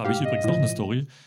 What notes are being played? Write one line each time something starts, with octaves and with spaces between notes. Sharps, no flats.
G#2 G4 F5
D#5
A2 F3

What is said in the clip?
habe ich übrigens noch eine Story.